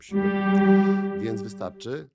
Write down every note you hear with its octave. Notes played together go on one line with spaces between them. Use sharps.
G3 G4